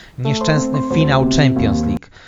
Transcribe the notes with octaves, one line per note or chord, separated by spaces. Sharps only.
A3
C5 C6
C4
C5 C6
D2 C5 C6
C3
D#2